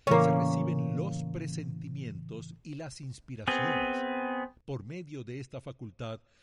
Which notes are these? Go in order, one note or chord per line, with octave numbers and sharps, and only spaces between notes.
A2 C#3 E3 A#3 C#4
B3 C4 G#4